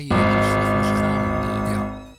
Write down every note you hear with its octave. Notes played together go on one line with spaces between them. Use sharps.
G#1 C#2